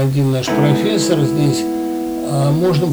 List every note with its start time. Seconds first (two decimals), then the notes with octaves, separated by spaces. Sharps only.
0.48 G#3 A3 B3 D#4 E4